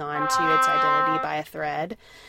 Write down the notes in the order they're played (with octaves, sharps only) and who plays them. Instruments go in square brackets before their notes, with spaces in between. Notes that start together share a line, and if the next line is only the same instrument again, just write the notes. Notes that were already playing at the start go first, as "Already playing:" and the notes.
[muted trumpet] C4